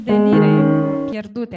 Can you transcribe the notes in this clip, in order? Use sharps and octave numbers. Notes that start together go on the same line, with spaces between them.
G#3
D#3
C#4